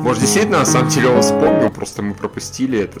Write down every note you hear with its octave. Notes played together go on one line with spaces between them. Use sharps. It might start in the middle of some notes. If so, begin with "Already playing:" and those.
Already playing: D#3
G#2
D#3
G#2 C#4
D#4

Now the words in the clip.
Может, действительно, на самом деле он вспомнил, просто мы пропустили это.